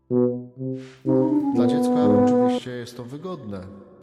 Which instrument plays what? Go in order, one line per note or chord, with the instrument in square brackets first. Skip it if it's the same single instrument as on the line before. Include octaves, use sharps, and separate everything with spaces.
[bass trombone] B2
C3
[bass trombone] C3 [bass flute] D#4
[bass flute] D#4
D4
C#4
[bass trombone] A#2 [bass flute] B3
[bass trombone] G#2